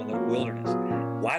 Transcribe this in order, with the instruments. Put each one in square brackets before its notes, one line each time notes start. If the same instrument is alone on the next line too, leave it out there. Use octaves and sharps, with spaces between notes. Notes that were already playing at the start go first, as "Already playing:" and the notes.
Already playing: [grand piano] G#3 B3
[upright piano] F3 A#3 C#4 F#4
A#2
F#3 B3 F4 G#4
[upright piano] A#2 [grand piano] A#3 C#4